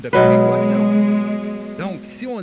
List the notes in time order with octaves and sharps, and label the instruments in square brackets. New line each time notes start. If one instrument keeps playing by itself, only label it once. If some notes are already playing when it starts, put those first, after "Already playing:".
[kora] B2 F#3 B4 [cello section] G#3